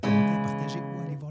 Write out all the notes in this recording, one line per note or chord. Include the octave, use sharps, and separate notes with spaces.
C#3 E3 G#3 B3